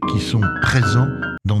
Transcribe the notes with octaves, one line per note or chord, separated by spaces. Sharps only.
E2 C3 D#3 F#3 C6 D6
E6 F#6
G#6
F6 G6
E2 C3 D#3 F#3 E6 F#6
F6 G6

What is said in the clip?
qui sont présents dans